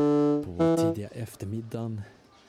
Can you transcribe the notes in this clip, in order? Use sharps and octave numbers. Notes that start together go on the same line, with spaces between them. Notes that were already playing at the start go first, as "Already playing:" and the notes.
Already playing: D3
E3
E3